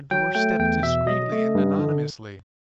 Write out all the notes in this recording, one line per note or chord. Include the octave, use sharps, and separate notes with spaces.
F#3 G5
A3 G5
E2 G5
B2 E5
F#3 D#5
A3
G2
D3